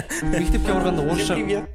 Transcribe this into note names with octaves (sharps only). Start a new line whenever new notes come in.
D#3
G#3 C#4 F#4
D#3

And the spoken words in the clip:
мектепке барғанда орысша